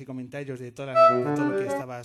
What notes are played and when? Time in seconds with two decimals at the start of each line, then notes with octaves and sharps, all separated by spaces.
0.95 E5
1.09 B2
1.23 D3
1.36 D4
1.50 G3
1.66 C#4